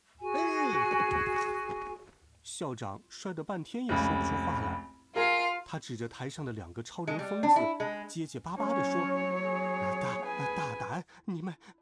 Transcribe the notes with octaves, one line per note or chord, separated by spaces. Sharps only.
F#4 G#4 G#5
F1 C#2
F4 G#4 A#4 F5
G#3
G3
D4
E4
G#3
F#3 C#4 C#5
G#4
B4 G#5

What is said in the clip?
哎！校长摔得半天也说不出话来，他指着台上的两个超人疯子，结结巴巴地说：“大大胆，你们